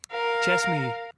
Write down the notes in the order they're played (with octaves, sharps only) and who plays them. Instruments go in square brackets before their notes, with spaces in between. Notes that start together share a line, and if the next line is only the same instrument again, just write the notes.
[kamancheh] A#4 F5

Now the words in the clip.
Chesney